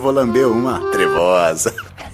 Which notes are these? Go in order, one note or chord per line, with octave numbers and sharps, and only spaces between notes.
F4
G4